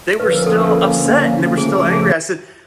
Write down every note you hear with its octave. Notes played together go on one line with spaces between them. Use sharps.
D3 F3 A#3 C#4 B4
A#4
A4
A#4
C#3 F3 A3 G#4
G#4
G#4